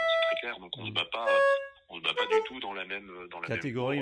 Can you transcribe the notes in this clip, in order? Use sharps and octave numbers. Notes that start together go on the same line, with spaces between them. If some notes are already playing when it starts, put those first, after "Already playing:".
Already playing: E5
C#5
B4
A4